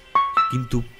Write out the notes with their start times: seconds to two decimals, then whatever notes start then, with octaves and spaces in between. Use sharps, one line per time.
0.15 C#6
0.37 E6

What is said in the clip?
কিন্তু